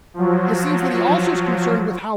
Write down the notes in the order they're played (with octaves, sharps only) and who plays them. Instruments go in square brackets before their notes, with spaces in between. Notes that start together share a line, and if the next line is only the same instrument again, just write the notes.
[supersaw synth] F3 F#3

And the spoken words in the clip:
it seems that he also is concerned with how